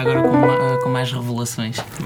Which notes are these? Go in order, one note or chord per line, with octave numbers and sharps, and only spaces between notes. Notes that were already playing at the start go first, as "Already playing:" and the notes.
A#4
E4
B3
D4
B4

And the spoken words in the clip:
agora com, ma- ah, com mais revelações.